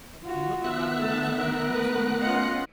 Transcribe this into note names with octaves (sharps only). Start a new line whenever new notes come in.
F4 F#4
D#3 B3 E5 F#6
A3 A5
A#4
A3 B4
C#4 F4 D#5 F5 F#5